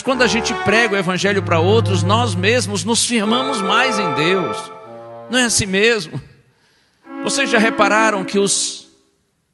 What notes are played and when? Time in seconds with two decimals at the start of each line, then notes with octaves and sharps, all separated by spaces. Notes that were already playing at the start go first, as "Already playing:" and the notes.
0.12 D2
0.47 F#4
0.74 E4
1.19 G#2 F3
3.25 C3 F3 A4 D6
4.83 A#2
7.06 C#4 E4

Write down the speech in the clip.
quando a gente prega o Evangelho para outros, nós mesmos nos firmamos mais em Deus. Não é assim mesmo? Vocês já repararam que os,